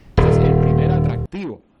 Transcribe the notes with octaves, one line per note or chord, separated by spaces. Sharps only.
D#1